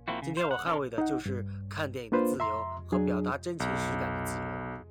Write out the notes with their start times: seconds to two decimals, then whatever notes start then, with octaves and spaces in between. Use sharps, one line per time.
0.08 F3 A#3 C4 E4 F#4
0.22 C#3
0.37 C5 F5
0.51 F#5
0.66 C#4 D4 A4 A#4
0.98 D#4 F#5
1.26 G2
2.12 A#3 D4 F4 B4 C5
2.40 E5 A#5 C6
2.92 F#3 D4 G#4
3.60 B1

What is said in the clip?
今天我捍卫的就是看电影的自由和表达真情实感的自由，